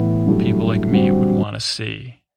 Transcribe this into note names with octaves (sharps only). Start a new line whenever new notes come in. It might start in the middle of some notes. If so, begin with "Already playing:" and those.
Already playing: A2 E3 B3 E4
G2 F#3 A3 E4 G4
G2 D3 G3 C4 F#4